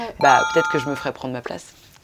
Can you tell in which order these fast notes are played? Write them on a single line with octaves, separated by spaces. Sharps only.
A5 F6 D#6